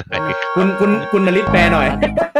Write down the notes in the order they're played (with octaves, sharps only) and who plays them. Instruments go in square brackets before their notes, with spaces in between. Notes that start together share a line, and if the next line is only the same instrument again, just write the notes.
[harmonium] A#4 C#5 G5
[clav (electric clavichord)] G#1